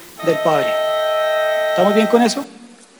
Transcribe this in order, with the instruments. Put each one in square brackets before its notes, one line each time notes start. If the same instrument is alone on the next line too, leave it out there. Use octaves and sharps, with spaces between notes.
[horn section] A4 D#5 E5 G5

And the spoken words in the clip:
del Padre. ¿Estamos bien con eso?